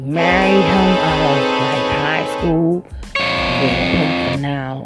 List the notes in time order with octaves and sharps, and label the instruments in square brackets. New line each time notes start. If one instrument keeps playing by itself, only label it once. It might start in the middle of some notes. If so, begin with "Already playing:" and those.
[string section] C4 D#4 G#4 A4 B4 C#5
[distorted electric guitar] F2 C#5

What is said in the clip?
married him out of like high school and been with him for now